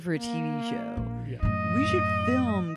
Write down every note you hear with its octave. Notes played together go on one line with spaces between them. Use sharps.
A#3
A#1
F#2 A2 D#5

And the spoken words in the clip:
for a tv show Yeah. we should film